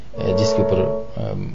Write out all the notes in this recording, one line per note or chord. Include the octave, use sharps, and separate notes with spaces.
A3 A#4 C#5